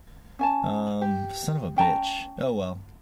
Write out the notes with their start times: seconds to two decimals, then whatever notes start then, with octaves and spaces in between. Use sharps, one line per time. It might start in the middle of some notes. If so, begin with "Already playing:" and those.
0.39 C#4 G#5 A5
1.01 G4
1.76 C#4 G5 A5 A#5